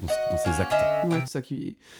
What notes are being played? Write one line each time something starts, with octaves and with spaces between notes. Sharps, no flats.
F#4 D#5 F#5
A#3 C#4 F#4
D3 C#4 D#5 E5
C3 C4 G5